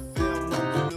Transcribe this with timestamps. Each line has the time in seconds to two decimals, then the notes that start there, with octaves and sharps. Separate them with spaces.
0.18 E3 G4
0.51 C3 D#4 F#5 A#5
0.74 D3 F3 D4 C5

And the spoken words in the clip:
fais man. Le